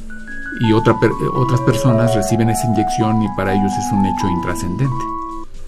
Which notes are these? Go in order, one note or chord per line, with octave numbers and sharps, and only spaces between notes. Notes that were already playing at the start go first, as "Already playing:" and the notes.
Already playing: A3
F#6
C#4 G#6
F#6
G#4 A5
B5
C#4
C#6
E4 B5
C#5
G#4 C#5
E5
A3 F#5
G#5
A3 F#5
E5
B3 F#5
B5
B3
G#5
B3 F#5
G#5
B3
A5
E4 B5
A3
C#6
E4 B5
E4